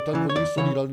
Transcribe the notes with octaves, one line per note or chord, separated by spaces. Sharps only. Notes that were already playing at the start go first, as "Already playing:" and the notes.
Already playing: D5
C#3 E3
C#5
E2 D5
C#3 E3 C#5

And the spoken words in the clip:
tako nisu odigrali